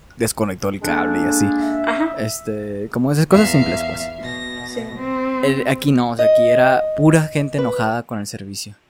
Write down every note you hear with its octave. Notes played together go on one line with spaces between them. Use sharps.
G#3 A#3 D4 A4
E5
E2 E5 F5
B2 A#6
C4
D#5
B4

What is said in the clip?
desconectó el cable y así. Ajá. Este, como esas cosas simples, pues. Sí. aquí no, o sea, aquí era pura gente enojada con el servicio.